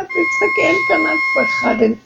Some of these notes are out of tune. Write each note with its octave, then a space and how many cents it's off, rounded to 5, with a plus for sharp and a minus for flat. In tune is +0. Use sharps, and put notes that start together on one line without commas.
C6 +45